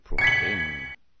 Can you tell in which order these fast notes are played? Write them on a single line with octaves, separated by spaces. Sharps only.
C#7 G#6 B6 F#7